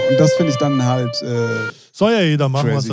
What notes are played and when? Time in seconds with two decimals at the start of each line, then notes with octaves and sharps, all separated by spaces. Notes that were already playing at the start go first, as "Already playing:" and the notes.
Already playing: C5
0.40 D5
1.37 A#4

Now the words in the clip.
Und das finde ich dann halt äh, Soll ja jeder machen, was Crazy.